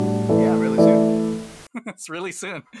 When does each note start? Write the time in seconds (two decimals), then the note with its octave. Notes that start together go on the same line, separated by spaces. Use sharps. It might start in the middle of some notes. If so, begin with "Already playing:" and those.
Already playing: A2 G3 D4 F#4
0.29 E3 A3 E4 A4 D5
0.78 E3 A3 E4 A4 D5